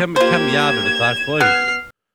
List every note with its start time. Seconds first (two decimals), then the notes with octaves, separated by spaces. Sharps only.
0.16 A#3 F4 G4 C5 G#6 E7
1.40 B3 F6 C7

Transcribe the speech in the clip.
hvem, hvem gjør du dette her for?